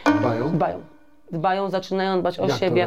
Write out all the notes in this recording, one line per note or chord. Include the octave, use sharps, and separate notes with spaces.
D4 D#4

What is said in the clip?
Dbają? Dbają. Dbają, zaczynają dbać o Jak siebie.